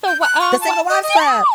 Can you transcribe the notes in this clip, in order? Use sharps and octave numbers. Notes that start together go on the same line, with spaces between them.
G6
F#6
C#6
A5
D#5
D#5